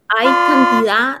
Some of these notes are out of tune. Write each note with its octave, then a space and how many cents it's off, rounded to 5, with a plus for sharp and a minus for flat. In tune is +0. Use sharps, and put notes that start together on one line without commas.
F4 +10 D5 +10 C6 -45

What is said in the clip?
hay cantidad